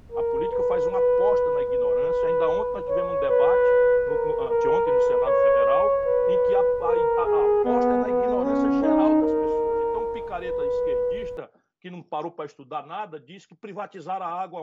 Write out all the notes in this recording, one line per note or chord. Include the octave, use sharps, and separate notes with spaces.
A#4
B4
B4
B4
C#5
B4
A#4
A#4
B4
C#5
B4
A#4
G#4
B3
B3
C#4
D#4
A#4
B4